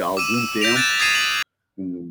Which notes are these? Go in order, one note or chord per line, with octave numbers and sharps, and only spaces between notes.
D6 E6 D#7 E7
E6
G6 A#6 B6 D7 F7
F#6 A6 D7 E7
D#6 G#6 A6 C7 D#7 E7
F#7